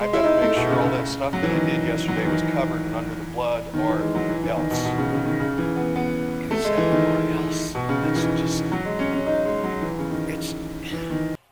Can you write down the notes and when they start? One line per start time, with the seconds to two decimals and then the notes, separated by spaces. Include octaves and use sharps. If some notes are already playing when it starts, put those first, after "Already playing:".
Already playing: G#3
0.13 E4
0.24 D#4
0.42 A3
0.56 B2
0.70 C#3
0.84 C#3
1.33 F#3
1.43 E3
1.53 D#3
2.08 F#3
2.17 E3
2.25 D#3
2.32 E3
3.73 D#3
3.88 E3
4.01 G#3
4.15 F#3
4.29 E3
4.44 E3
4.56 D#3
4.71 B2
4.85 B2
4.98 C#3
5.13 C#3
5.26 D#3
5.40 C#3
5.58 E3
5.76 B3
5.96 B3
6.51 A3
6.65 G#3
6.77 E3
6.91 D#3
7.75 B2
7.89 C#3
8.02 D#3
8.15 E3
8.72 F#3
8.85 G#3
8.99 C#4
9.13 C#4
9.27 D#4
9.45 G#3
9.64 F#3
9.82 E3
9.99 C#3
10.10 D#3
10.92 E3
11.10 D#3